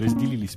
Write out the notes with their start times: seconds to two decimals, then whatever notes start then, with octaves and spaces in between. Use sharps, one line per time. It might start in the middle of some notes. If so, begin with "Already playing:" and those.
0.07 A#3
0.12 D4
0.16 C#4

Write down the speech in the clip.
разделились.